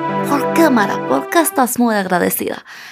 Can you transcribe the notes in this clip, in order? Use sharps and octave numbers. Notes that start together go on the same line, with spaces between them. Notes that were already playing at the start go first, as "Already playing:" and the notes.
Already playing: D3 E4 B4
G3
D3
E4
G3
E4
G4
G4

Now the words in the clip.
¿Por qué, Mara? ¿Por qué estás muy agradecida?